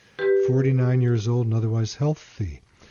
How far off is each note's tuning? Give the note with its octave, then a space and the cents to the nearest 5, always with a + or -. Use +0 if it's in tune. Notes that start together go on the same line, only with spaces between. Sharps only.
G4 +0 B4 +0